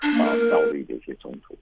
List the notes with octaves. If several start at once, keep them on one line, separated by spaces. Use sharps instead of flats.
D4
A#3
A#4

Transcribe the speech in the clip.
呃暴力的一些冲突。